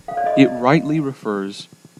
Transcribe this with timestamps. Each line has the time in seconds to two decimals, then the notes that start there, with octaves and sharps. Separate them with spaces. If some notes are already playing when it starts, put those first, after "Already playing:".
0.08 F5
0.17 D5
0.26 D#5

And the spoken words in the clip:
it rightly refers